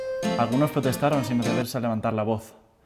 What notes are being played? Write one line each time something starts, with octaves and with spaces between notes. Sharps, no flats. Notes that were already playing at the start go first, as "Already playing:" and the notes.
Already playing: C5
F3 A3 C4
C3 A#4
F3 A3 D4
D2 D#4
D3 F3 A3 C4 F4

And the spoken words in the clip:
Algunos protestaron sin atreverse a levantar la voz.